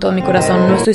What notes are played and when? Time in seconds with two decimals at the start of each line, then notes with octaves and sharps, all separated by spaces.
0.06 F5
0.20 D3 C4
0.36 C3 D#3 G3 C4
0.53 A4 C5
0.68 F#3 A#3 E4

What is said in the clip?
todo mi corazón. No estoy